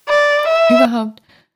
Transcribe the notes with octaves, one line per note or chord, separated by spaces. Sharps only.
D5
E5